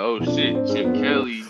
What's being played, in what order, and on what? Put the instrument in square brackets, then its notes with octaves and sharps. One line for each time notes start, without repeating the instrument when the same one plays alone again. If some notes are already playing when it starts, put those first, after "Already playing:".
[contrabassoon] E2
[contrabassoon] F2 [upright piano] D4
[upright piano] C4
[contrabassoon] G#2
[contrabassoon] F2 [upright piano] B3
[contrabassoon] G#2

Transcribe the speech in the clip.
oh shit, Chip Mm. Kelly,